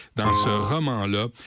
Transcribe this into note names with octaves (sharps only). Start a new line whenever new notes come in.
G#2 C6
C6